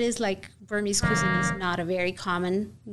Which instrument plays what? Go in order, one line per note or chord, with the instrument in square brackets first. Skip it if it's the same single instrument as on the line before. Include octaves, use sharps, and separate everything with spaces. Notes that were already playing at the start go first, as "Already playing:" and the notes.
[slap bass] F1 D#3 F#3 [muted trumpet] A#3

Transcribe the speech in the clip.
is like burmese cuisine is not a very common